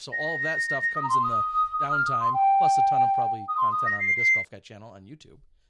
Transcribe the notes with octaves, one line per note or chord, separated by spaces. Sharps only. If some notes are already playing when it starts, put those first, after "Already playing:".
A#6
A#6
A#6
D#6
A#5
C6
D#6
D#6
F6
D#6
C6
G5
D#6
C6
D#6
A#6
C7
C7